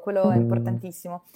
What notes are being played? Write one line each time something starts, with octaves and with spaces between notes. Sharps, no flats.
G#3
B2
A#2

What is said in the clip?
quello, è importantissimo.